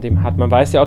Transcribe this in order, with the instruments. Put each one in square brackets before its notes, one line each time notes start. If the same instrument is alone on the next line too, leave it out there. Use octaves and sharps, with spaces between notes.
[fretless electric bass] F#2 E3